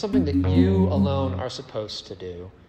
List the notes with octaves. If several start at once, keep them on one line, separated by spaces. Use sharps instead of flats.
F2 C4
C#4
F#2
C4
F#3
G3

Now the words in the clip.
something that you alone are supposed to do,